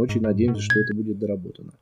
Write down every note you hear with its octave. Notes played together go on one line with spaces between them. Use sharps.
G#2
G#2
F#2
B2
G#2
B2 G#6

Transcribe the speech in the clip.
Очень надеемся, что это будет доработано.